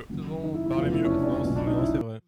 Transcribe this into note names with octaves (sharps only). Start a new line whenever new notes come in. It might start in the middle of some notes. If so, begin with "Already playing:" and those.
D#2 C#3 F#3
D#4
E4
E4
F1 E2 C#3 F3 F4
E4
C#4
D4
D4
C#4
B1 A#2 F#3 C#4
D4
D#4
E4